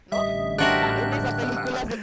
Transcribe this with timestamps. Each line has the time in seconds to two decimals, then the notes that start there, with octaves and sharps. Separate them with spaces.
0.12 A1 D3 G3 D#5 E5
0.58 D4 F#4 G4 A#4 C5 E5 F#6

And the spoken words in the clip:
¿no? En esa película se